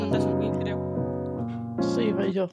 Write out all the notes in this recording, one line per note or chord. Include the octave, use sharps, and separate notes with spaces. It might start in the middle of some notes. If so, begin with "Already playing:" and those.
Already playing: F#2
C#3 F#3 B3 D#4
F#2
C#3 F#3 B3 D#4
A#2
F3 G#3 C#4 F4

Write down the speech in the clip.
falta Suki, creo. Sí, voy yo.